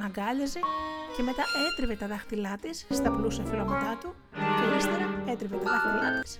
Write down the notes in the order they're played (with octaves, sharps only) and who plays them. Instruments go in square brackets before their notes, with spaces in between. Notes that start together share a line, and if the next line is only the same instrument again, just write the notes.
[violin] D#4 [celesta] C#6
[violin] B4
F6
[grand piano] B3 [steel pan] C#4 B4
[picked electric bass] C2 G3 A#3 [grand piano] D6
[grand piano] E4 A4
[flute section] C#4 [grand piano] C6 C#6
[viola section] D#3 D4 [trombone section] G3 G#3
[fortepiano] F#3 G4 A#4
[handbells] A5 F6 F#6 [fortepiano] D6 D#6
[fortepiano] A2 G#3
[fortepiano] A2 [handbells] C4 G6